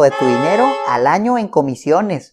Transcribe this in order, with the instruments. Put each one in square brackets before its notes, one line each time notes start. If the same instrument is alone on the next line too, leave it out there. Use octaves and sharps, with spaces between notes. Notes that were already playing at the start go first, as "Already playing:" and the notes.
[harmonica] G#4 A4 C#5